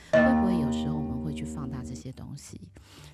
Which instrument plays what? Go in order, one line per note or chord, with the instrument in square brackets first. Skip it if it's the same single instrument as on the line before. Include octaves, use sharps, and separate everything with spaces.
[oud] D#2 [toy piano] D#5